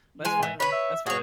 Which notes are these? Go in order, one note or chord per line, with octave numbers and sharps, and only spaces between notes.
G#3 G#5
E3
B4 C#5 B5
E5
F#4 G#4 C#5